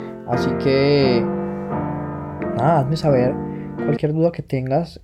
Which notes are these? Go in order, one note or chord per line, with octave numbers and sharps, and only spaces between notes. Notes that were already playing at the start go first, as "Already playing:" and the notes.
Already playing: C3 F3 A3
F2 C3 F3 A#3 F4
G1 G2 F3
F1 F2 D3
G2 F3 A3 D#4
G2 D3 F3 A#3
A#2 F3 A#3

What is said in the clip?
Así que nada, hazme saber cualquier duda que tengas.